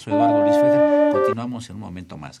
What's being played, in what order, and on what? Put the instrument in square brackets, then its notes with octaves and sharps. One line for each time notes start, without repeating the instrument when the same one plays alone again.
[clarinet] D4 [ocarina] D5
[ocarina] F5
D5
[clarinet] G4 [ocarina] C5